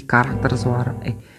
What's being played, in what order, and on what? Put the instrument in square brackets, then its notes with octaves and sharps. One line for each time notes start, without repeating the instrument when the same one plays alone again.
[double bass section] F#1 B1 G#2 G3 A#3 B3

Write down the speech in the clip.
karakter suara eh